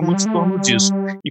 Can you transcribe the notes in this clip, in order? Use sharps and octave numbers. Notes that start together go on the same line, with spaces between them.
F3
G3
A3
G3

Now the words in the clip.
muito em torno disso. E